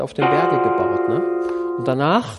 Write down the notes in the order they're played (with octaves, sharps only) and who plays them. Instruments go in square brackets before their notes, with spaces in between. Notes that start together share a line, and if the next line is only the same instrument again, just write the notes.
[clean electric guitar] F4 F#4 G#4 C5 D5 F#5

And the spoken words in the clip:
auf dem Berge gebaut. Ne? Und danach